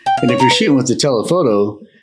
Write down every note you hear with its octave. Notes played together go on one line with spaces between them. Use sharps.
G5
F5
C#5
A#5
B4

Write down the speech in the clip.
and if you're shooting with the telephoto,